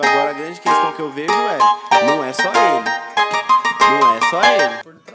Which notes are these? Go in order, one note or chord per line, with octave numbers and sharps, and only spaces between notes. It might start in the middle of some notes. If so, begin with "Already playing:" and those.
G#4 D#5 G5 A#5
D#4 G4 A#4 G#5 C6
G#4 D#5 A#5 D6
G#5 C6
G4 D5 G5 A#5
A#5 D6
G5 A#5
F4 A#4 D#5 F5 G#5
G5 A#5
G#4 D#5 G#5 C6
A#5 D6
C6 D#6
A#5 D6
G#4 C5 D#5 A#5 D6
C6 D#6
A#5 D6
G4 D5 G#5 C6
G5 A#5